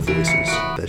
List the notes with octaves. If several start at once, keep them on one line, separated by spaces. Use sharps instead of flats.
E3 D7
C#7
B3 F#4 D7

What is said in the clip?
voices that